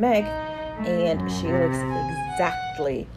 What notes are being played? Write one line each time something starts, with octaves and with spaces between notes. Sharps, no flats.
D#4
A3
F#2
C3
G#5
F#5